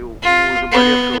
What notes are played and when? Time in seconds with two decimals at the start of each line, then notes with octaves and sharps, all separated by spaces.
0.23 F4
0.72 B3